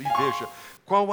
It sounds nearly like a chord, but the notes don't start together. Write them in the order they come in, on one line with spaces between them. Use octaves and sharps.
G#5 F5 C#6 C6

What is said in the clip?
e veja, qual